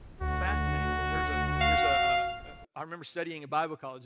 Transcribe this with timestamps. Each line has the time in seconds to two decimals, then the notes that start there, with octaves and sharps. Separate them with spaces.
0.21 D2 F#4
1.61 F5